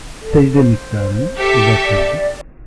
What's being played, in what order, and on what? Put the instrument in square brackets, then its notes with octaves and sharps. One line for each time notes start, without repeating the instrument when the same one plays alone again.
[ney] A4
C5
[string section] G4 A4 E5
[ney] D5